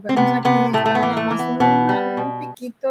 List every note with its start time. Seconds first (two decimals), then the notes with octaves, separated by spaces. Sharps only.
0.09 C4
0.16 C3 B3
0.45 C3 B3
0.73 A2 A3
0.86 A3
0.95 B3
1.03 E3
1.17 A3
1.31 E3
1.39 B3
1.60 B2 B3
1.89 G3
2.17 B2